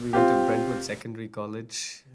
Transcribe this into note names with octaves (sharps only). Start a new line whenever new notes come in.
C4 F4 G4